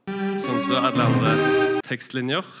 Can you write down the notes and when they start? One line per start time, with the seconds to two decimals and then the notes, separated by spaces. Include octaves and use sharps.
0.08 G3
0.44 C#4
0.95 B2 D#3 C4
1.25 D#4 G4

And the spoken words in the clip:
sånn som alle andre tekstlinjer,